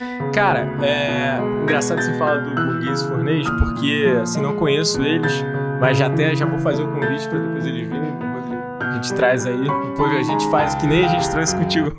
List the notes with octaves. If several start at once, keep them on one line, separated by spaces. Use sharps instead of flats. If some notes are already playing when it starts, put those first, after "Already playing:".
Already playing: B3 A6 B6
C#3
D2
B2
B2
G#3
B2 G#6 A#6
B2 G6 A6
B2 F6 G6
E3 E6 F#6
C#3
E3
A#2 D#6 F6
A#2
F3
G#3
G#3
B2
C#3 G6 A6
C#3
C#3
E3
E3
A3
A3 G6 A6
E3
E3
B3
B3
B3
B2 F6 G6
G3
G3
C#4 B5 C#6
D#3 A5 B5
G#3 G#5 A#5
C#2 G5 A5
E3
F5 G5
C3
F#2